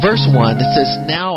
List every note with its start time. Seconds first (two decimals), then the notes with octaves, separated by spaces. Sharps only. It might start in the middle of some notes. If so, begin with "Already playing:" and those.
Already playing: F5
0.10 C#3 G#3 C4 D#4 A#5
0.33 F#5
0.56 F5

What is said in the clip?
verse 1 it says now